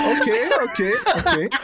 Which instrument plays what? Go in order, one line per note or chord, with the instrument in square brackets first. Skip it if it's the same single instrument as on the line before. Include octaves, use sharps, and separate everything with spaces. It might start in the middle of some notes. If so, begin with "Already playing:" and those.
Already playing: [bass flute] D4 [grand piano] A5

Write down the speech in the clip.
ok, ok, ok.